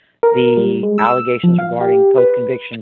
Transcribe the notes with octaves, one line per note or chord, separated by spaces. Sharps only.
A#4
G3
G#3
E6
F3
F5
G4
B4